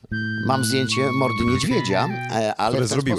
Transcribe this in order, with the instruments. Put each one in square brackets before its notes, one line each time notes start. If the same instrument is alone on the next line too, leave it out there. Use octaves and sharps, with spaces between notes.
[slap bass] A2 [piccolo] G6
[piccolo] F#6
C#6
[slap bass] E2
F#2
G2
A2
[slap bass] B2 [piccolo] B5
[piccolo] A5
G5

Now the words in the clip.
mam zdjęcie mordy niedźwiedzia, e, ale Które w ten zrobiłeś.